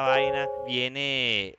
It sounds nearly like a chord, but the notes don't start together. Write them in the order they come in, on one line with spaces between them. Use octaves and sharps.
C5 G#5 G#4 C#5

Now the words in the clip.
vaina, viene,